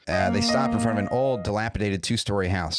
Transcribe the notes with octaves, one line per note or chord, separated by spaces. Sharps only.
D#5
A#3 F5
D#5